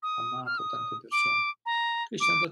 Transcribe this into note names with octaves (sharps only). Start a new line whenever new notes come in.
D#6
F6
D#6
D6
A#5
D6